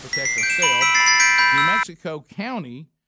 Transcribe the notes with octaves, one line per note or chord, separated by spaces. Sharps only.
B6
C7
D7
G6
E7
B5 D7 F#7
E6 B6 D7
A6 C7
B5
A6 C7
G6 B6 D7
B5 G6
E6